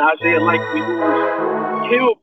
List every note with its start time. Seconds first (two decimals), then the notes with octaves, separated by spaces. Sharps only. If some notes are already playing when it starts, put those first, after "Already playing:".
0.20 A2 B4 A#6
0.96 E4 G#4 B4 C5 D#5 G#5
1.38 D#3 A3 F#4
1.70 C#6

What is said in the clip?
Isaiah Likely, who's killed